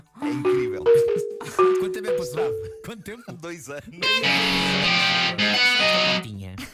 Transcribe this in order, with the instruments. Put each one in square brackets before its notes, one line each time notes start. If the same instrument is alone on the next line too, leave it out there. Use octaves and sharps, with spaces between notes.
[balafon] D4
F#4
A#4
G#4
F#4
B4
A4
[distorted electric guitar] C5
F#2 C#3
F3 G4
G#2
B3 F#5
F#3 D#5